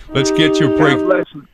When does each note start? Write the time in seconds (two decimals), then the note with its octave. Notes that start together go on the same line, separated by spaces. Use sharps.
0.12 D#4 G4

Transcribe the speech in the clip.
Let's get to a break. God bless you.